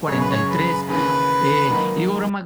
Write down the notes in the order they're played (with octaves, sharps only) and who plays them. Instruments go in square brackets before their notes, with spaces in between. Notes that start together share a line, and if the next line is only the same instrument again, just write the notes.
[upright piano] F#2 C#3 G#3 [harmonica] C#5
[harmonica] B4
C#5
B4
[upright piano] D#2 C#3 E3 [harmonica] B4
[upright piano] G#2 D#3 F#3 A#3 D#4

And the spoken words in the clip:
43, eh, y digo broma